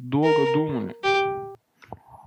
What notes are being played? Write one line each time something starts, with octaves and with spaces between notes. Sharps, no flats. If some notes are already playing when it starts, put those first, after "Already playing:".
A#4
G4